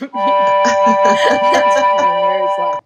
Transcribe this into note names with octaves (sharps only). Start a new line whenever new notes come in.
D5 G5 B5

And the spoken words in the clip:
of me. That's why my hair is like